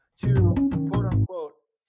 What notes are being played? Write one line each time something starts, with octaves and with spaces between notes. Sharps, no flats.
F1 B1
A#1 G2
C#4
D#3 C#4
A#1
G#1